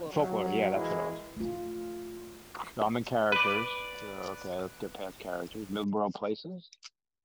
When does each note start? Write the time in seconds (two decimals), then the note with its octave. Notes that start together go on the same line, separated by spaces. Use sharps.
0.11 F#3
0.71 E3 G#3 A#3 E4
1.37 A3 F4
3.32 B4 D5